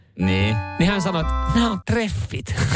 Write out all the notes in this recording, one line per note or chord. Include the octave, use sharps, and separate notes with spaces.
D4 G#5
F#2
A3 B5
B1 C4 E5 D6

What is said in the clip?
Niin. Niin hän sanoi, että nämä on treffit.